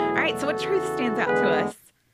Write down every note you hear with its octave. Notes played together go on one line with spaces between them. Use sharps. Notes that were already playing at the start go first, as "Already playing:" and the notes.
Already playing: E2 B2 F#3 A3 E4 G#4
F#4 A4
E2 C#3 E3
E2 D3 G#3 B3 G#4 B4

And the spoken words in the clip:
All right. So, what truth stands out to us?